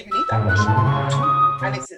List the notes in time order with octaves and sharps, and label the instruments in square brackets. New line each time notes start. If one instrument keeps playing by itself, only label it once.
[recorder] E6
[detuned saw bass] A2
G#2
[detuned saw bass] F#2 [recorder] F#6
[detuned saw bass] G#2 [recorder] C6
[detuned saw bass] A2 [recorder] A5
[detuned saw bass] C3 [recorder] C6
[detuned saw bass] C#3 [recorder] C#6
[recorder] C#6
D#6
[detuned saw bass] C3